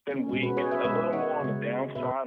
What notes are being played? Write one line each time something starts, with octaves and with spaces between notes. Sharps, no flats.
C#4
B2 G#3
F#4 B4
G#4 C#5
B4 E5
B2 G#3 B4 E5
C#5 F#5
C#3 G#3
B2 B4 E5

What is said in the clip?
been weak, a little more on the downside